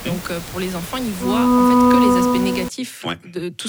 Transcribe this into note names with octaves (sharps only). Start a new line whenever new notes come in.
B3